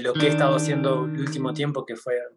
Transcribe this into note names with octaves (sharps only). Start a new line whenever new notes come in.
D#3 D4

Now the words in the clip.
lo, que he estado haciendo el último tiempo, que fue